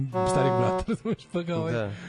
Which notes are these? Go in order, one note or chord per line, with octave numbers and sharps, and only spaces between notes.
F#3